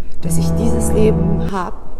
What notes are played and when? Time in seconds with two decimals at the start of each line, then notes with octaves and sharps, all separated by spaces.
0.21 D2 E3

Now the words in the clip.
dass ich dieses Leben habe,